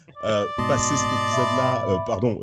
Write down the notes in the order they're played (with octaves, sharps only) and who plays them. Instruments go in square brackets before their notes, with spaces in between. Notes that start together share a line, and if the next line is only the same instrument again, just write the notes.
[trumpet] D5
[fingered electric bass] G#2 B2 [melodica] D#5 A5 C6
[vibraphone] E5 B5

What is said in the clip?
Euh, passer cet épisode-là, euh, pardon,